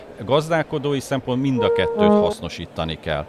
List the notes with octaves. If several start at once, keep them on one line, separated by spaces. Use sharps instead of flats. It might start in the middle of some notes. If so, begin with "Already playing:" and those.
A#4
G#3